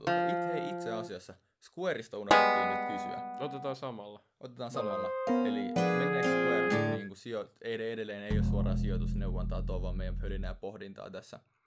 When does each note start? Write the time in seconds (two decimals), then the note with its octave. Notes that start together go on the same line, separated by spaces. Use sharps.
0.07 F3
2.31 G3 G#3 B3
4.76 C5 D#6
5.27 B3 C#4 A#4 F5
5.76 F3 D4 G#4 B4 D5 F#5
6.23 A#2 C4 F4
6.70 A2 D3 D5 G#6
8.30 E1 F3